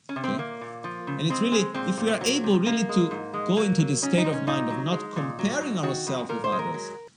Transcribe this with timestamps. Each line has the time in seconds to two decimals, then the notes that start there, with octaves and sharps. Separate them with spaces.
0.09 C#4
0.16 C3
0.24 C4
0.38 A#2 A#3
0.61 A#2
0.84 F3
1.07 C#3
1.30 G#3 C4
1.52 G#3
1.74 A#2 C4
1.97 A#2
2.21 F#3
2.44 C3
2.66 F#2 A#3
2.89 G#3
3.11 G#2
3.34 G#3
3.57 F#3 A#3
3.79 F#3
4.02 G#2 C#4
4.18 D#4
4.25 G#2
4.33 C#4
4.47 A#2 D#4
4.70 F#3
4.92 G#3
5.16 A#2
5.39 F#3
5.61 G#2
5.83 D#3 F#4
6.07 F2
6.29 A#2 A#4
6.44 C5
6.52 G#3
6.59 A#4
6.74 F#3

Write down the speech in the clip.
Okay? And it's really, if we are able really to go into this state of mind of not comparing ourselves with others,